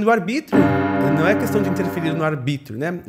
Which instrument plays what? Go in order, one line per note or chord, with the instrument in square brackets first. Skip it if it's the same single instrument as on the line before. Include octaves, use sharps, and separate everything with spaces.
[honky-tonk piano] G2 C#3 D4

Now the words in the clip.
do arbítrio, não é questão de interferir no arbítrio, né?